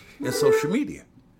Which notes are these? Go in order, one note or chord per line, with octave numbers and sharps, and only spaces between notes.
C#4
B4
G4
A#4
A4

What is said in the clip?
In social media,